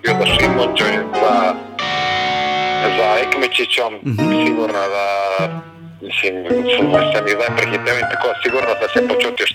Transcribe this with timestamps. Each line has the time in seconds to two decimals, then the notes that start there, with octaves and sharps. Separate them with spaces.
0.07 C#3 F#3 A4 B6
0.28 G#1 E2 A#2 F3 D5
0.42 F#3 C#4 D#4 E4 G4
0.80 E3 G3 A3
1.13 F4 G4 G#4 C5 D#5 F#5
1.30 A#3 C4 G#4 F5
1.80 F#4 D5
4.18 B2 A#3 D#4 D#5 A#5 D#7
4.71 D6 G6
5.39 E3
6.50 B3
6.81 D3
6.94 D#5
7.48 A#2
7.90 F#6
8.02 F5
8.49 E7
8.61 D5
8.95 B3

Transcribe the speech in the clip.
bil za Šimunčo in za za Ekmečičem, uh -huh. sigurno, da mislim, sem, jih zdaj prehitev in tako sigurno, da se počutiš